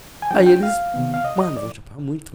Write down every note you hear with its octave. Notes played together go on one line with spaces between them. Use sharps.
G#5
F3 G#3 D4 G5
G5
F5
C3 D#3 B3
F5
D#5
D#5
F3 D5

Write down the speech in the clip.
Aí eles, mano, vão te apoiar muito.